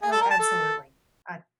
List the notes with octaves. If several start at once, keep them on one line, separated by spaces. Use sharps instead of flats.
G#4
A4
A#4
A5
A4